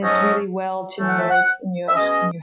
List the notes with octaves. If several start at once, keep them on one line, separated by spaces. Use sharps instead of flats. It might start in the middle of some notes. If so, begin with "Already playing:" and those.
G#2 F#3 A3 C#4 D#5
A2 E3 A3
F#5
E5
F#5
E5
B2 G#3 C#4 D#5